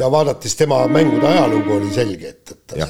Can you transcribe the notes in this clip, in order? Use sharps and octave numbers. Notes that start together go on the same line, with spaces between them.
D4 D#4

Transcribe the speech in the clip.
ja vaadates tema mängude ajalugu oli selge, et, et ta ja.